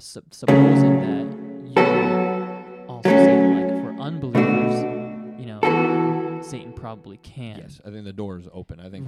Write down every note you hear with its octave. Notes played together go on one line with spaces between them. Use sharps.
C#3 F#3 A3
F#3 B3 F#4 A4
F#3 A3 C#4
B2 A3 D4 F#4
E3 B3 F#4 A4